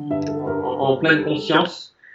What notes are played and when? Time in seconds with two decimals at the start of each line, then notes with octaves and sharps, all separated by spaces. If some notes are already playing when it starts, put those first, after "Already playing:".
Already playing: D3
0.10 G2 E5
0.28 A4
0.46 G2 A#4
0.82 G3
1.17 G3 A4